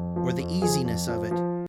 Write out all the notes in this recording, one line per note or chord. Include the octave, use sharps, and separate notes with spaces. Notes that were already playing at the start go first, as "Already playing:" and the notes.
Already playing: F2
F3
F2
F3 G#4
F2
F3
F3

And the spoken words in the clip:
or the easiness of it,